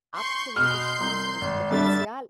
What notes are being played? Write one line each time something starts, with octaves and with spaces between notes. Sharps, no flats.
C6 C#6 G6
B2 C6 F6 G6
C2
G#1
G2 D3 G3 E5 A6